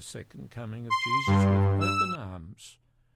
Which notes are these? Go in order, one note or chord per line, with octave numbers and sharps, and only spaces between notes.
C6
G2
E6